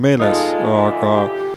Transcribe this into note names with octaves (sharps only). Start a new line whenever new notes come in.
G2 A#2 G#3 D#4 F4 A4
A#2 D3 E3
G4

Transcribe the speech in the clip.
meeles, aga